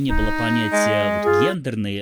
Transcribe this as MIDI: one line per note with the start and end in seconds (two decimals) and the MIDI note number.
0.08 0.85 63
0.73 1.25 56
1.25 1.51 65
1.25 1.46 68